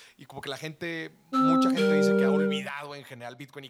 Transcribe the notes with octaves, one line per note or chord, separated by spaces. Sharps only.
C4 E6
G3 A#4